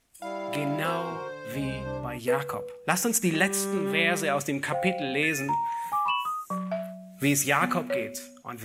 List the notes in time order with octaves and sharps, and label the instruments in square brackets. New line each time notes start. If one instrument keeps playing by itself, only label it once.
[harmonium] G3 E4 [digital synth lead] F5
[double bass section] C4 [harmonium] F#4 A#4 [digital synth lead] C5
[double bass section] D3
[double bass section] C2 C3 [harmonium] G#3
[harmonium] D4
[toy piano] B4
[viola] G3
[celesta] C5 F5 G5
A6 D#7
A#5
G#5 D6
B5 C#6 E7 F#7
D#6
[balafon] F#3
E5
B3
C#5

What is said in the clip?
Genau wie bei Jakob. Lasst uns die letzten Verse aus dem Kapitel lesen, wie es Jakob geht. Und